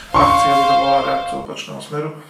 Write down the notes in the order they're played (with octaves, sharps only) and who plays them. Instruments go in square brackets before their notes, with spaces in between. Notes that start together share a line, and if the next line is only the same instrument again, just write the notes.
[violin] C5 F5 [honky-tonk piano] C6 C#6